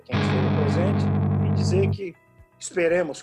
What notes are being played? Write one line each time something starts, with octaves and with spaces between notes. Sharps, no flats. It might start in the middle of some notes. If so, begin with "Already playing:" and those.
G2 D3 G#3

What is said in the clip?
quem esteve presente e dizer que esperemos